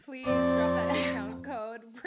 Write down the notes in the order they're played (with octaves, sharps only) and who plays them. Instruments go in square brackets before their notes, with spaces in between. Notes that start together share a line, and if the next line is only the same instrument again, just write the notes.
[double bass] F2 C4 [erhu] D5